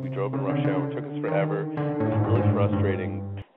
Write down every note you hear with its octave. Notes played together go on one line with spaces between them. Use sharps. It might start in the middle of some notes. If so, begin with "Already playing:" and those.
Already playing: C3
C#3
D3
D3
D#3
D3
A2
G#2
G2
G#2
G2